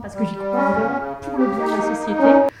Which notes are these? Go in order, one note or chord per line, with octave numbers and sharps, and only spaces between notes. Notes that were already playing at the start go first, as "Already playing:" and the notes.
G3
G3
C#4
C#3
C#3
C#3
G4
D#4
A#3
D#4
A#2 C#4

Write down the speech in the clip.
parce que j'y crois vraiment pour le bien de la société,